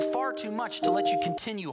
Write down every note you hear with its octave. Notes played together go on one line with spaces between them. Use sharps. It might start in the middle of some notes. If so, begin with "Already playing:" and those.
Already playing: D#4 G4 A#4 D#5
D#4 G4 A#4 F5
F5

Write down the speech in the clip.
far too much to let you continue